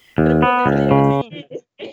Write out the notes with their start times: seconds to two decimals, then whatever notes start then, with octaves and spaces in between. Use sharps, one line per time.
0.18 D#2
0.42 B3
0.66 C#2
0.91 C#3